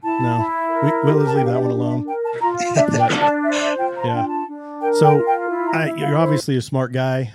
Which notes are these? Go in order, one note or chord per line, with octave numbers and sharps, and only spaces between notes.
E4 A5
E4
A#4
G4
A5
D4 G5
F5
E5
D5
D4
E5
A#4 G5
A5
F4 A#5
F5
D4 E5
G5
D4
A5
C5 E5
D5
E5
F4 G5
A#5
A5
D4 G5
A5
D4
A#4 G5
G5
F4
G5
E4
A#5
E4 E5
F5
C5